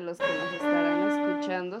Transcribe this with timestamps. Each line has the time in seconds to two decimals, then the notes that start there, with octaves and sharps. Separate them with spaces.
0.21 C#5
0.62 D4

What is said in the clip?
los que nos estarán escuchando